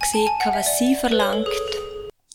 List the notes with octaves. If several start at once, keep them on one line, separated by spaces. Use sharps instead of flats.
G#5
A5
G#5
F#5
E5
D5
B4
C#5
A4
G#4
G#4